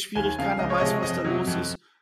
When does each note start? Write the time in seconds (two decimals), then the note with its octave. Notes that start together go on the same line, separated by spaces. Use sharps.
0.16 D#2 G#5
0.38 C#3 F3 F5
0.59 C#2 D#5
0.70 C#5
0.80 C3 F3 G#3 D#5
1.03 F2 D#5
1.24 C3 F#3
1.47 F2